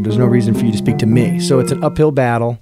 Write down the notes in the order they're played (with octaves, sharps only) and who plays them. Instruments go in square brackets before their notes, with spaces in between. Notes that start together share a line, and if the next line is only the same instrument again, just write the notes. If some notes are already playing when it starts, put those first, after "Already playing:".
Already playing: [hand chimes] F4
[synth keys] G#3
[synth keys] G3 [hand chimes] D#5
[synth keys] C3 [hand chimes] F4
[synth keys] D3 [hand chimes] F4
[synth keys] D#3
[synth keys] F3 [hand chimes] F4
[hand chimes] A#4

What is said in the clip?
There's no reason for you to speak to me." So it's an uphill battle.